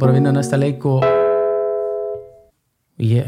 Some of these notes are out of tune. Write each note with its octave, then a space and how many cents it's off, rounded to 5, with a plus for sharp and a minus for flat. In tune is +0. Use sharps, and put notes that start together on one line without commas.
A#3 -25 F#4 +0
G#4 +0 B4 +35 E5 +0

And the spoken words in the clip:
bara vinna næsta leik og ég,